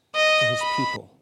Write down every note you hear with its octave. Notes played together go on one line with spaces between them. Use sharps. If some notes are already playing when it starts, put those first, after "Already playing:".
D#5
B5